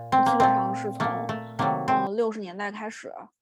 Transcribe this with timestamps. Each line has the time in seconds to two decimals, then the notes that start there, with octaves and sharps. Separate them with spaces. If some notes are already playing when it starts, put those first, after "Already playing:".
Already playing: A#2
0.12 C4
0.26 A#3
0.40 A#2 A3 C4
1.00 A#2 A3 A#3
1.29 A3
1.59 C3 D#3 F#3 A3 A#3
1.88 C4